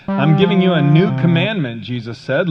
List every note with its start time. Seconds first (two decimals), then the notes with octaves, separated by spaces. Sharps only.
0.08 G3
0.41 F3
1.09 C3